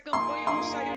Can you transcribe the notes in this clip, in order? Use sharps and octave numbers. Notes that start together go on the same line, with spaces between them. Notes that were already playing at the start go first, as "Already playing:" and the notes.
A#3 D#4 G#4 C6
C6